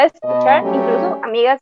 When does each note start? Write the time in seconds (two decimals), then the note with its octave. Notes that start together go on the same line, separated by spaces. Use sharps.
0.23 B2 D#5
0.62 F#3 G3 A3 C#4 G4